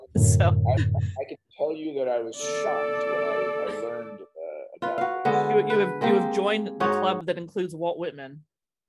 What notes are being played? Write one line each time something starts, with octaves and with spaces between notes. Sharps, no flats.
F#2 A2 D3
A4 D5
F4 B4
F#4 F5
D3 G#3 B3
B4
G#3 A#3 C4 G4
G#2 D#4 F#4 C#5